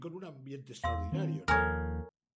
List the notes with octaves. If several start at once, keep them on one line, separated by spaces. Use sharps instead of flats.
E2 F5 C6 E6
D#3 C4 D4
D#2 F3 A4 A#4 C#5 G#5 D#6